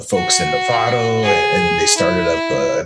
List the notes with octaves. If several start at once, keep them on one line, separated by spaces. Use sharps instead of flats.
F#4
G#4
E4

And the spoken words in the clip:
folks in Novato, and, and then they started up uh,